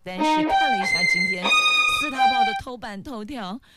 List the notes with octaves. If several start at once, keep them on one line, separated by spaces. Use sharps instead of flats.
D#4
G5
C7
D#6
G5